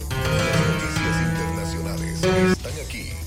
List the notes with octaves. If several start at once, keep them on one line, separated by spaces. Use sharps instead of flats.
C3
D#3
E3
D#3
E3
F#3